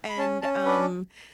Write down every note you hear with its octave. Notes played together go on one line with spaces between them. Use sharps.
B5
C#4 A5
C#4 A5
D4 B4